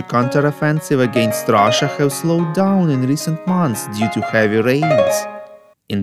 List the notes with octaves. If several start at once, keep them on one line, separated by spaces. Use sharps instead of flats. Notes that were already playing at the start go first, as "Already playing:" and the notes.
Already playing: F#3
C#4
F#3
F#3
C#3
D#5
A#3
C#4 F5
D#5
F5
F#3
C#3
F3
C#3
G#3
D#4
F3
C#3
G#3 F5
F5
A#2
B3
A#2 F5
D#5
C#5
G#3 D#5